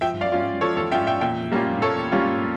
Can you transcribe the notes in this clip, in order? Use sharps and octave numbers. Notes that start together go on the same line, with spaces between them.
F3 E5 G5
D5 F5
C#4 F4
F3 A4 C#5
A4 C#5
C#4 F4 E5 G5
E5 G5
A#2 E5 G5
G3 A#3 C#4 F4
A#2 A4 C#5
G3 A#3 C#4 F4